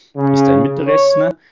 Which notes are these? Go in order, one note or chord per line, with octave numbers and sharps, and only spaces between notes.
C#3
C#5